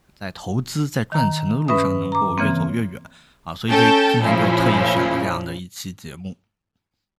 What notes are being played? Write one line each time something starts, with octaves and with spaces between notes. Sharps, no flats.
D#3 A#5
G2 C#4 B4 E5 D#6
A#5 D6
C#3 E3 A#3 C4
C#4 A4 G5 A5
A#2 C#3 F3 E4